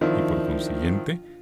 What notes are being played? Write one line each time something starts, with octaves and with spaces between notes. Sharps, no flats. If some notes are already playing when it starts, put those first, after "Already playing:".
D#3 F3 C4 D4 E4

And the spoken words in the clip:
y por consiguiente